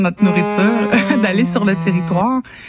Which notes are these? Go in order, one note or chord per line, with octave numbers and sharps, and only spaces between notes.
G#3
G3
F3
E3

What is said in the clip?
notre nourriture, d'aller sur le territoire.